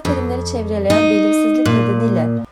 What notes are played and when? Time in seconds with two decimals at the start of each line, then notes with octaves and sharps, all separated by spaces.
0.05 F2
0.90 D#4
1.65 A#2